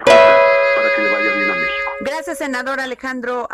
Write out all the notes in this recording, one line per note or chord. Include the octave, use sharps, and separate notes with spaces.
G#4 B4 C#5 E5